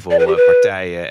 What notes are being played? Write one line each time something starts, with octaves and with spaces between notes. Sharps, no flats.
D5
B4
G4
B4